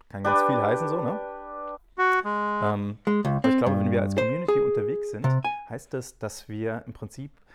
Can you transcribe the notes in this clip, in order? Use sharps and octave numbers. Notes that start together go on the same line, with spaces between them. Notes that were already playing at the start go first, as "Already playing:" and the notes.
D4 G4 B4 D5
F#4
G#3
G#3
C#2
C4
G2
C5
G#4
C3
G#5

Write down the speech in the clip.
Kann ganz viel heißen so, ne? Ähm, aber ich glaube, wenn wir als Community unterwegs sind, heißt das, dass wir im Prinzip